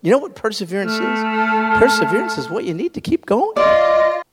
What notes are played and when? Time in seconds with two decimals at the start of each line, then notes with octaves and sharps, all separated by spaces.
0.84 A3 A5 F6
3.56 F4 D5 D#5